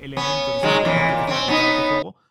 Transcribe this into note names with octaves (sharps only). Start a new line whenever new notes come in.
B3 C#4
D#3 F#3 G#3
F2 A#2 E3
A#2
C4 C#4
B3 C#4 D#4